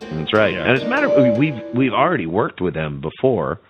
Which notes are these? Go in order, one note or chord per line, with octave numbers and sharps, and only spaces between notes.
A2 A#3 C4 F#4
C#3 E3 A#3 F4
A#3 D4 D#4
D3 F3 B3 E4 G#4 D5
E3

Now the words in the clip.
That's right. Yeah. And as a matter, of, we've we've already worked with them before.